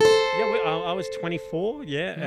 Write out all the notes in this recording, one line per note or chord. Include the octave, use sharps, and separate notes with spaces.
A4 C5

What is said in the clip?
Yeah, we, I, I was 24. Yeah, Yeah.